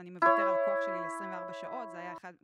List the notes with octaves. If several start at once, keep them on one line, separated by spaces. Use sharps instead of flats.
E4 C#5